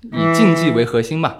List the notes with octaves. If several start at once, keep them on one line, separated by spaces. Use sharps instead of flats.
E3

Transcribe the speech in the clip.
以竞技为核心吧。